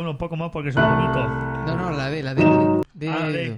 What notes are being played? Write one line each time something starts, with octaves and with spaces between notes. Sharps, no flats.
C2 A3 F#6
G#2 D#3 F#3 D#4 E7